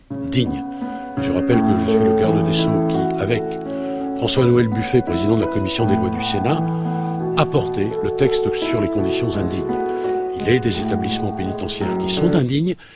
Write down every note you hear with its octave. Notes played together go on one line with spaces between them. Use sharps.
C#3
B3
B3
C#3
A2
A3
E3
E4
F#4
A4
C#4
C#4
B4
B3
E4
B4
A2
B3
E3
B3
B2
B2
A4
A4
E4
B2
G#3
B3
F#4
G#3
A2
G#3
G#3
F#2
D3